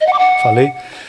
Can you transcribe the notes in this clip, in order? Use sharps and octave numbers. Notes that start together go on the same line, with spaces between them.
D#5
F#5
D6
F#5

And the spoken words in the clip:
falei.